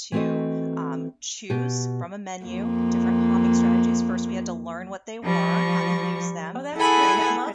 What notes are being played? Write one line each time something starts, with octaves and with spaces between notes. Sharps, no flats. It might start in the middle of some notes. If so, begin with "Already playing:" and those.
E3 A3 C4 F#4 A4 D#5
B2 G4
F2 A#3
F3 G3 C#6
E4 G#4 A4 F#5 G#5 B5